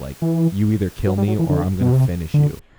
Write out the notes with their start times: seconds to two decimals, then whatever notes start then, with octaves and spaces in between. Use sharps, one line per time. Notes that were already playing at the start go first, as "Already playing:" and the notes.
0.22 E3
1.07 F#3
1.18 G3
1.28 F#3
1.40 E3
1.50 D3
1.81 B2
1.93 C3
2.34 D3